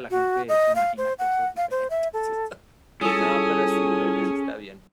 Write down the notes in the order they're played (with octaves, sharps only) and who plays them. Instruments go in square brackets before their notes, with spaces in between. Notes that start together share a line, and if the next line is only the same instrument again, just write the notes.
[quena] F#4
D#5
F5
C5
F#5
F5
C5
E5
A4
[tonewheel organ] G3 E4 F4 [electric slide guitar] C#4 [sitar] G#4 A4 [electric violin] G#5 D#6